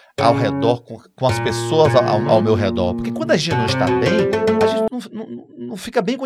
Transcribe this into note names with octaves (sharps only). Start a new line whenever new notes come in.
C#3
A#2
A#2
B2
C3
B2
F3
G3
A3
A3
A3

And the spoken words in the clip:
ao redor, com, com as pessoas ao, Uhum. ao meu redor. Porque quando a gente não está bem, a gente não, não- não fica bem com